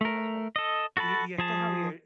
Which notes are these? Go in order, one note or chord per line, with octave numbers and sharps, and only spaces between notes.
A3 A#4
A4 D#5
F#4 A4 A5 B5
F3 G#4 A5